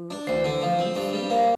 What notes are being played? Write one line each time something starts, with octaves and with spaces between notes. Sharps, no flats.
D4
D2 C5
D3
F3
C4
G2
G3
A#3